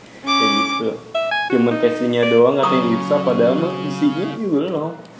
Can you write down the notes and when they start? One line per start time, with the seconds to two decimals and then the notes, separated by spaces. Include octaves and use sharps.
0.24 C#4 D6
1.15 E5
1.32 G#5
1.50 F#4
1.71 D#4
2.22 D5
2.63 C#3 F#3 A#5 C#6 D#6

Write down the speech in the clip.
kayak gitu. Cuman casingnya doang katanya insaf padahal mah isinya ya belum